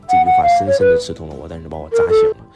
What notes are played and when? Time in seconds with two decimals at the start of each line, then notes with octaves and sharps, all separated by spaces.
0.09 F#5
0.26 F#5
0.43 F5
0.67 C#5
0.80 B4
1.93 A#4
2.09 A4